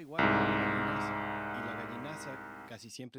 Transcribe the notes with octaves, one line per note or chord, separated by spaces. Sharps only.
C2 G#2